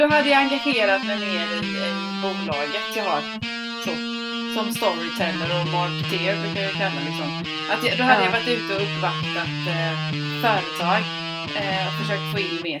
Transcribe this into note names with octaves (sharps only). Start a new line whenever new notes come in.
G#3
A3
A#3
B3
C4
A3
G#3
G3
A3
A#3
A#3
A#3
F#3
F3
D3
D#3
D#3
D#3
E3
E3
D#3
E3
D#3
E3
E3
D#3
E3
D3
D#3
D3
D#3
F3
E3
D3
D3
E3
D#3
E3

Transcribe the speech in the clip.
då hade jag engagerat mig mer i, i bolaget jag har. Så. Som storyteller och marketer brukar jag kalla liksom. Att jag, då hade Ja. jag varit ute och uppvaktat eh, företag eh, och försökt få in mer